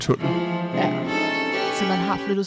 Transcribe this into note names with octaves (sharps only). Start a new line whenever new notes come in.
E3 F3 G#3
C3 G#3 D4
C#4 D#4 A4
C#4 G4 B4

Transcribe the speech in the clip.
tunnel. ja. så man har flyttet